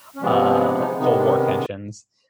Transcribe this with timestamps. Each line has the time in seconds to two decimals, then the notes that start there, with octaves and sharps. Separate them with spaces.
0.16 C#4
0.21 C3 F3 G#3 B3 D4
0.41 C#4
0.60 D4
0.80 D#4
0.99 C3 D#3 G#3 B3 D#4
1.19 D4
1.38 C#4